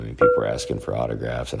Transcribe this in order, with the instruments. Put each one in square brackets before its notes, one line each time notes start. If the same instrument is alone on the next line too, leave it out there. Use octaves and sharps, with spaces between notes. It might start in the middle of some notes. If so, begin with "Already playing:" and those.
[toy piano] B4